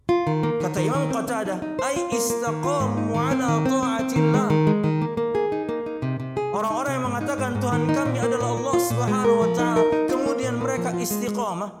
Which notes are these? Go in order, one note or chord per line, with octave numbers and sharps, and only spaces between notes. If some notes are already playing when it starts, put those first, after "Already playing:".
F4
D#3
A#3
D#3
D#3
D#3
C4
C4
D#4
D#4
C5
F4
A#3
A#3
D#3
F4
G#2
D#4
D#3
C4
D#3
C4
C4
C4
D#3
G#3
D#3
G#3
D#3
A#3
A#3
G#4
D#4
A#3
D#4
C3
C3
G#4
G#3
D#4
C3
G#2
D#4
G#2
G#2
D#3
D#4
A#2
A#3
A#2
A#3
F4
A#2
G#3
A#4
F3
D#4
A#4
D#4
F4
A#3
A#2
A#3
F3
F4
G#3
G#3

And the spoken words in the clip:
Kata Imam Qatadah ai istaqamu ala taatillah. Orang-orang yang mengatakan Tuhan kami adalah Allah Subhanahu wa taala kemudian mereka istiqamah.